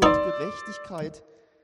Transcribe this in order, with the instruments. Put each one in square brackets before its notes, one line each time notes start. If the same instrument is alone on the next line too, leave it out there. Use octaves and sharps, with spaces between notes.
[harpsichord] B3 D#4 [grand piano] D5 C6 E6